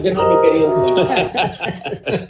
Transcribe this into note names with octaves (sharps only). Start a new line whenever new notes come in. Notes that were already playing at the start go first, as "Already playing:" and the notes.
G4 A#4 C5 D#5 D#6
F#4 E5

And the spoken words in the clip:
que no, mi querido.